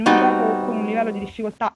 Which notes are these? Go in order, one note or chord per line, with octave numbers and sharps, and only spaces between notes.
G3 B3 C4 D#4 F#4